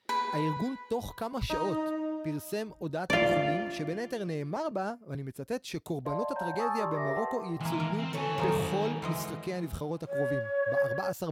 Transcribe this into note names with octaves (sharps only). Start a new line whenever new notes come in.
B4
D#4
F4 D5
D5 D#5 F5 A5 C6
C#5 F#5 A5 A#5 G6
G#5 A5 C#6 D#6 E6 A6
G4 D5 C6
A#4 E5 D6 A#6
B4 F#5 G5 A5 C6
E3 G#3 A#3
A#4
C4
D#3 A4 B4 C#5 G#5
F3 F#3 A#3 D#4
E3 G#3 D#5
C#5